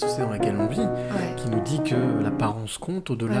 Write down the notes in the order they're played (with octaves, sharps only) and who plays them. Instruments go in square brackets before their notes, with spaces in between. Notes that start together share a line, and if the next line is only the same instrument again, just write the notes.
[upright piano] B2 [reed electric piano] G#4
[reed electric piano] G4
[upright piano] F#3 B3 [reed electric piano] F4
[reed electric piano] E4
[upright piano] B2 [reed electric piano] F#4
[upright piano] F#3 B3
[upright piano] E2 [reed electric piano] F4
[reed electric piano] D#4
[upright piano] C#3 E3 G3 C4
[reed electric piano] D4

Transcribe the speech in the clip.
société dans laquelle on vit, Ouais. qui nous dit que l'apparence compte au-delà.